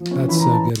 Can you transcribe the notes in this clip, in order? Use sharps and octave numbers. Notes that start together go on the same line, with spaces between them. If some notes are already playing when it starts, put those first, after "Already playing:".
Already playing: F3
C#4
E3 B5
A#5
A5